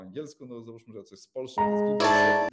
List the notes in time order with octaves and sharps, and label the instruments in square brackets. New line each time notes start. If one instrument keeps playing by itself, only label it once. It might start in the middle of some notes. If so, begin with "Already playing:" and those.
[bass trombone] G#3 [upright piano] A#5
[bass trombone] G#2 [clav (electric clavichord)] E4 C#5 [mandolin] D5 A5